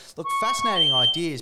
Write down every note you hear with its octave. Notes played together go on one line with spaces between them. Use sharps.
C#6
G7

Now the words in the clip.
look, fascinating ideas.